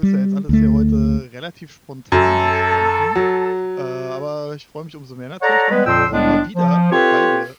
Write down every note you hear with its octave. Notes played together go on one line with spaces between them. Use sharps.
G3
D2 A3
F#2 A4
F#3
A4 C#5 D5 F#5 A#5
G3 G#3 B3 B4
F2 A#2 F3 G5 C6 E6
C2 A2 G#3 B3 D4
F3
C4 F4 G4 A4 B4 C#5